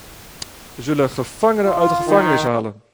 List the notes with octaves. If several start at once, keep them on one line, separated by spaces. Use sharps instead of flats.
F4
D#3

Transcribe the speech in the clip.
We zullen gevangenen uit de gevangenis halen.